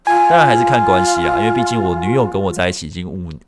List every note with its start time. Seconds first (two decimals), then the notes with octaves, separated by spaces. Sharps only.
0.07 F4 G#5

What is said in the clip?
当然还是看关系啦，因为毕竟我女友跟我在一起已经五